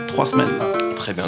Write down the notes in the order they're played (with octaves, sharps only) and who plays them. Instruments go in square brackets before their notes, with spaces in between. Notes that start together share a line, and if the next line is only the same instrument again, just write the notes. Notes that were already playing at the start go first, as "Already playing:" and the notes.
Already playing: [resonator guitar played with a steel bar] A#3
[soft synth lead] G4
[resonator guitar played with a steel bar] C4 [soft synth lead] A4
[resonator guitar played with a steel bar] A#3 [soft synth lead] G4
[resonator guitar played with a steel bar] G3 [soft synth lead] G4
[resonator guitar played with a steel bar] A3 [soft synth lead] F4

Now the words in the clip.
trois semaines là Très bien.